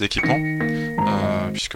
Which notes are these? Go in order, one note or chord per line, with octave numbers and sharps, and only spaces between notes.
C#7
D#3 A#6
A#3 A#6
G#1 A#5
D#5